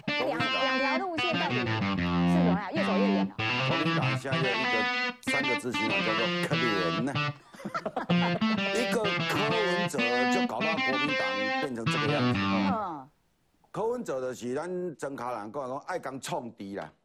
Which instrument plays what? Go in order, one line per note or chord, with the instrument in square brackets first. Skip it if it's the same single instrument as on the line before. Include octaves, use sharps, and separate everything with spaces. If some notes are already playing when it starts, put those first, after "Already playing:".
[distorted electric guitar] D4
C4
B3
F3
B2
A2
G2
F2
G2
A2
B2
C3
E3
E3
C3
E3
G3
A3
B3
C4
D4
D4
G3
F3
E3
F3
E3
D3
F3
A3
G3
F3
E3
D3
F3
B3
A3
C4
D4
C4
E3
D3
D3
B2
G2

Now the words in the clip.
两两条路线到底是怎么样？越走越远了。国民党现在有一个三个字形容，叫做可怜呢。一个柯文哲就搞到国民党变成这个样子。嗯，柯文哲的是咱曾卡人讲讲爱讲冲敌啦。